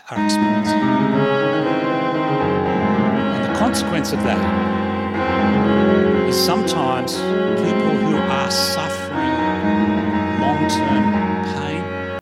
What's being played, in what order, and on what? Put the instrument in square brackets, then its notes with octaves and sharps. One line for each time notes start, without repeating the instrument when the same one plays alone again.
[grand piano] G#2 [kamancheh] D#4
[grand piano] A2
[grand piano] G#2 [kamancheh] D#4
[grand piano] C3
C#3
[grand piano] C#3 [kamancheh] C#4
[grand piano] D#3
D#3
[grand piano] E3 [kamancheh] C4
[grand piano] E3
D#3
C#3
F#2
[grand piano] F#2 [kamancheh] C4
[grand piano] A2
G#2
C3
A2
[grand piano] G#2 [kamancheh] C#4
[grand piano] G#2
E2
[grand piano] G#2 [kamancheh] C4
[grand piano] F#2
E2
F#2
[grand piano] E2 [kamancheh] C4
[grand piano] F#2
G#2
C#3
[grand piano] E3 [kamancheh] C#4
[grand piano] F#3
G#3
G#3
[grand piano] F#3 [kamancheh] C4
[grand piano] E3
[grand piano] F#3 [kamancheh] C#4
[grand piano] G#3
A2
[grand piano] G#2 [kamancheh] C4
[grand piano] F#2 [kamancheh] C#4
[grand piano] E2 [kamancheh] D#4
[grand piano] F#2
[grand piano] G#2 [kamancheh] D#4
[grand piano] A2
G#2
[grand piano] F#2 [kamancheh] D#4
[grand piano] A2
A2
G#2
F#2
[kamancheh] C#4